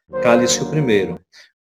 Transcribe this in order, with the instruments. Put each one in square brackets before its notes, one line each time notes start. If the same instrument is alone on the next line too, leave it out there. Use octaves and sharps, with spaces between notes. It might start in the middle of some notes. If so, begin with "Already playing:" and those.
[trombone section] D#2 D3 F#3 A#3 C5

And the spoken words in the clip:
cale-se o primeiro.